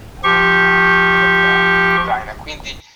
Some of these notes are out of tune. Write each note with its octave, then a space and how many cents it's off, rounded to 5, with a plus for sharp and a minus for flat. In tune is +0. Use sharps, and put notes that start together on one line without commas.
F3 +0 G4 +0 C#6 -25